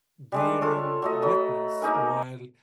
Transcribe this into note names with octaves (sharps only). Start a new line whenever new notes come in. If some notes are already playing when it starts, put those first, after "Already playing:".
G3 G#3 D4
F4 A4 C#5
F#3 A3 D#5
F#3 B5
A#3 D#4 G#4 A#4